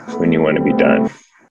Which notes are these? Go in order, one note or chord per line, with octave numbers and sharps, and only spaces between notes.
B3
A3
G3
C4
B3
A3
G3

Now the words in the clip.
When you want to be done?